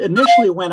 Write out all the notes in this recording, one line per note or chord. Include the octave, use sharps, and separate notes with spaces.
F6
E6
F5